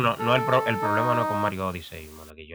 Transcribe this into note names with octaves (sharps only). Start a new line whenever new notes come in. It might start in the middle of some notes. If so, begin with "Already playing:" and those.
A4
D#4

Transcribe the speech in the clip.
no, no el, el, problema no es con Mario Odyssey, monaguillo.